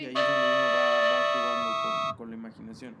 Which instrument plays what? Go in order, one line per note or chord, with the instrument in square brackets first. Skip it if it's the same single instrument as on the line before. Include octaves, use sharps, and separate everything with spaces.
[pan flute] D5 [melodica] E5 C#6 D#6